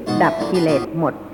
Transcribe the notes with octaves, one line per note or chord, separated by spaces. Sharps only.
G#2 B2 C5 F#5
E3 E5
D2 D3 E3 F#3 A#3
G4 B4 F#5 G#5 A5 C6
A#1 B3 F#4 G4 F5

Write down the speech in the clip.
ดับกิเลสหมด